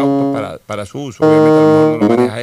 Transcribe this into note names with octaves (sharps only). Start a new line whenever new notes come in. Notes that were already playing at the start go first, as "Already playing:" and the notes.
Already playing: C#3
D#3
G#2
A#2
B2